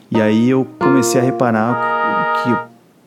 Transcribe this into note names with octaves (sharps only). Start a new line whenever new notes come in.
D#4
A#3 F4
G#4 A#4 D#5